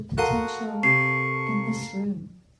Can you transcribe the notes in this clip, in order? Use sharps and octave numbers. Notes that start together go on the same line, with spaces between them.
F#4 A4 A#4 F5 F#5 C6 D#6
C3 C#6 C7